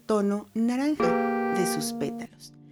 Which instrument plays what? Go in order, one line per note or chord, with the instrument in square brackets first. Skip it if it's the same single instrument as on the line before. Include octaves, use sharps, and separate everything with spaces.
[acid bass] A#3 [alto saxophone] G4 [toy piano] G#4 B4